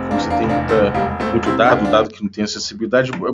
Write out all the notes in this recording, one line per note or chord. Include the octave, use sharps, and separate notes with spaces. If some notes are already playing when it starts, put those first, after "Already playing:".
Already playing: F1 C3
A#3 D4
E2
A#3 D4
F1
A#3 D4
D2 A3 C4
E1 G3 A#3
E1 A3 C4
C3 C4 E4
D4 F4
D2
D4 F4